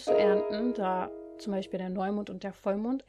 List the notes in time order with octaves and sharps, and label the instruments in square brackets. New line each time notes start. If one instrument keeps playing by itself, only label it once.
[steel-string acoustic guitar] E4 G#4 A#4 D#5 F5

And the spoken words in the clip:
zu ernten, da zum Beispiel der Neumond und der Vollmond